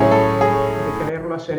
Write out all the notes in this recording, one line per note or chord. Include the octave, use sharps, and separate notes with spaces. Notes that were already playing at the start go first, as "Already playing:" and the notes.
Already playing: A2 F#3 C#4 E4 G#4
A4
G#4